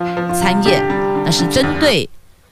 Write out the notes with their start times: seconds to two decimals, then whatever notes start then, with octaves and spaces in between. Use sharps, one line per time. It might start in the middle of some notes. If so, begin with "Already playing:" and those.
Already playing: F3 F4
0.17 F3
0.29 F4
0.41 C3
0.66 D3 G4
0.90 G3
1.15 D3
1.39 D3
1.63 E2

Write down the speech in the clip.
餐宴，那是针对